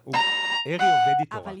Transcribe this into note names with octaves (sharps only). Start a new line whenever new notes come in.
A#5
F#5